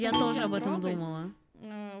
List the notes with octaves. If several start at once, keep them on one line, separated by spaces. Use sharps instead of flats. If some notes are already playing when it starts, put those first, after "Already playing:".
D#3 A5 C#6 G7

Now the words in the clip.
Я нельзя тоже об этом трогать. думала. Э,